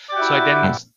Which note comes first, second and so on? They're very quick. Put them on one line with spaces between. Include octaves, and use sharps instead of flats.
D5 G4 F#4 E5 E4